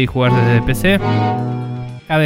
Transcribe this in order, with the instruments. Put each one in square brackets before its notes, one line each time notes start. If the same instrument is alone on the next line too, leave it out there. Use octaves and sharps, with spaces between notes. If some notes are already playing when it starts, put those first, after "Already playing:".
[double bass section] G#2 [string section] B2 F#3 B3 F#4 A4
[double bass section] G#2
[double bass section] A2 [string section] D#3 G#3 B3 D#4 F#4
[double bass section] B2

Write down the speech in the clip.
y jugarse desde PC. Cabe